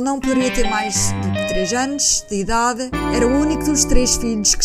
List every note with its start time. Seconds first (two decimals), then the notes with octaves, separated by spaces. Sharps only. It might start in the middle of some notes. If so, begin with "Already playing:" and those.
0.23 C4
0.41 G3
0.65 G5
0.95 G2
1.35 D#5
2.92 A1 E3 D4 F#4 D7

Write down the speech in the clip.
não poderia ter mais do que 3 anos de idade, era o único dos três filhos que